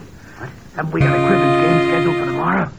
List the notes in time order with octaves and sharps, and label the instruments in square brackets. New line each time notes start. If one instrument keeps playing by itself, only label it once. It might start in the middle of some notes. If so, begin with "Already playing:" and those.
[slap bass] C#3 [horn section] F4 D#5